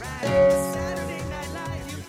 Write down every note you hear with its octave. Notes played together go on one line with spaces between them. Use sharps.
C#3 F#3 C#4